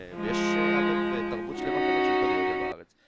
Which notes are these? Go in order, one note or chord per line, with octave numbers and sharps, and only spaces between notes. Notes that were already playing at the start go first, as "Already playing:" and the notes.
F3 G#3
C#4 D#4 F#4